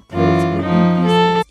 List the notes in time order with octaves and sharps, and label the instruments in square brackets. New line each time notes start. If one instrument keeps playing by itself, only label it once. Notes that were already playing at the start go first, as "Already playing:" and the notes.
[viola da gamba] F#2 E3 F4
F3 D#4
A4